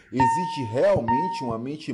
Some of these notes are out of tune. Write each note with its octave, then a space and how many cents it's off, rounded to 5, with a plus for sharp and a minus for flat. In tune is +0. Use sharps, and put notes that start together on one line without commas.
A#5 -35
A#5 -20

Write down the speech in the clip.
exige realmente uma mente